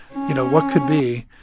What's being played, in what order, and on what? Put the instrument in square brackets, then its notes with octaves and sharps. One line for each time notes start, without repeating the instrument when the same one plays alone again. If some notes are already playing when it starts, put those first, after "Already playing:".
[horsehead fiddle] C#4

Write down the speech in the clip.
You know, what could be